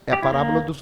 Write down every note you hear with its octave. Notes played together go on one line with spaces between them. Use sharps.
G4
E4
A#3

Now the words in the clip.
É a parábola dos